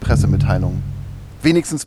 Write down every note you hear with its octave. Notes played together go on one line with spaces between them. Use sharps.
G1 C#2 G2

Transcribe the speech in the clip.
Pressemitteilungen? Wenigstens